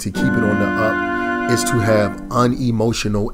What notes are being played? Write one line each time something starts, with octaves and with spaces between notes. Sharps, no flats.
E2 G2 D4 F4 F#6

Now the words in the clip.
to keep it on the up is to have unemotional